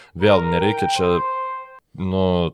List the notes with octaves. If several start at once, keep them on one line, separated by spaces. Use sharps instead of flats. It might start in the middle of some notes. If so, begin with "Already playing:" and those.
A#4
G5
C5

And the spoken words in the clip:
vėl nereikia čia nu,